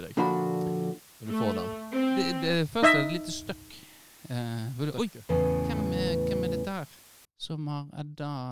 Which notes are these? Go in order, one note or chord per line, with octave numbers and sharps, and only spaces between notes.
A#2 D3 F3 D4 F#4 B5
A3
C4
D#4 D#5 E5
E2 A2 C#3 E3 C#4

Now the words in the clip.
i deg. Når du får den. Det, det, først er det et lite støkk. Eh, oi, hvem er, hvem er dette her som har edda